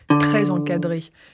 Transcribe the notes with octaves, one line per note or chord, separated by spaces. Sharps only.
D3